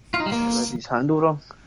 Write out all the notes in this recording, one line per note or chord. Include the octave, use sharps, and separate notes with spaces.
F4
D#4
G3
A#3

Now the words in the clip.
I read his handle wrong.